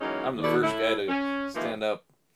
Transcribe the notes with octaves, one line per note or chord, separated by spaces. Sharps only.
E3 F#3 G#3 A#3 C#4 D#4
B2 E4 A4 D5
A2 E4
C#4
C3 E3 F3 A3 A#3 D#4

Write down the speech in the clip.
I'm the Mm. first guy to stand up